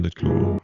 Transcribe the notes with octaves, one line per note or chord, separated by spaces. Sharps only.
G2 A#2 E3 G#3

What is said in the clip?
lidt klogere.